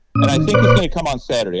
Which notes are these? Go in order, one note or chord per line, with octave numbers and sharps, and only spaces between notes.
A2 C#4 D#6
D#3
A#2 B4 C5 D5 D6 F#6